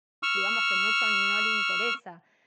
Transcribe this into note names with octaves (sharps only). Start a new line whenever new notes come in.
C#6 E6 F6